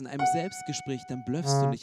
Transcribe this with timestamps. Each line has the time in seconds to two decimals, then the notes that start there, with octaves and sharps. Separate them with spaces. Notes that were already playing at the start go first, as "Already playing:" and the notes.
0.19 F#5
1.39 C#3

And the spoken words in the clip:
In einem Selbstgespräch, dann blöffst du nicht.